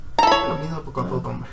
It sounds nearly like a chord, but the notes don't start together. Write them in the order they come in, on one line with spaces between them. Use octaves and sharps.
A#5 A4 B5 C#5